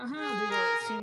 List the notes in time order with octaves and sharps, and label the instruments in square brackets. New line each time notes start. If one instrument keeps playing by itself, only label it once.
[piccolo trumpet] G#4
A#4